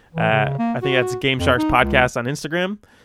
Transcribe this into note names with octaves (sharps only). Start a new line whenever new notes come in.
E3
C#3
A#3
F#4
F2
D#4
C#2